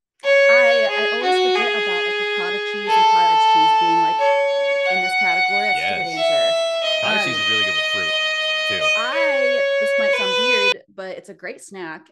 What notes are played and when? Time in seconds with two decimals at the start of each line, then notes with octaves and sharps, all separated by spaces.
0.24 C#5
0.89 G#4
1.22 F#4
1.55 G#4
2.88 A4
4.19 C#5
4.86 F#5
6.17 E5
6.83 D#5
8.80 D#5
9.14 C#5
10.13 B4